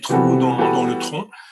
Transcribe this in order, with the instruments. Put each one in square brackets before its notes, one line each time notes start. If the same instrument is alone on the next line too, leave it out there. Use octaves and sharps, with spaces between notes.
[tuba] C3 [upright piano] E3 G3 B3 F#4 A4
[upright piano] E3 G3 B3 F#4 A4